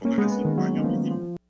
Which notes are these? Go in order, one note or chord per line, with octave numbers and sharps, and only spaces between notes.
A#3 C#4
G#3 B3
G#3 B3
D#3
D#3 F#3
D#3
F3
F3